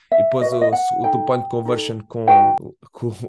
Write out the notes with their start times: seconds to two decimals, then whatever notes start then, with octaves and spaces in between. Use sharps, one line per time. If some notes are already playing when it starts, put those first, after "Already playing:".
0.12 E5
0.41 F#4 B4 D#5
0.52 E5
0.61 D#5
0.73 F#5
1.04 D#4 A4 G5
1.65 D#4 A4
2.28 D#4 F#4 B4 G5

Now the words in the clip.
e depois o, o two point conversion com, com,